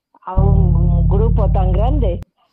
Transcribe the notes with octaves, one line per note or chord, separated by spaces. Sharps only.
G#1 F2 C3 E3